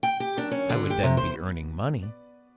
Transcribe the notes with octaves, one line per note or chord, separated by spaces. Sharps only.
G5
G4
D4
C#4
D3
G4
C3
C5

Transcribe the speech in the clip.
I would then be earning money